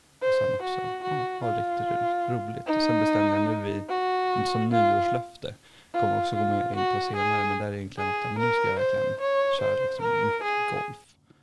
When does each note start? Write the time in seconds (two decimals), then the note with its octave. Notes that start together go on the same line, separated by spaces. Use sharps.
0.22 C5
0.62 F#4
1.04 F#4
1.44 F4
2.67 D#4
3.89 F#4
4.72 F4
5.94 F4
6.35 F4
6.76 F#4
7.16 G#4
7.98 G#4
8.39 A#4
8.79 C5
9.21 C#5
9.61 C5
10.01 A#4
10.43 G#4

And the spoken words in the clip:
Och sen också ja, ha riktigt roligt. Och sen bestämde jag nu i, som nyårslöfte, kommer också gå mer in på senare, men där är egentligen att ja, men nu ska jag verkligen köra liksom mycket golf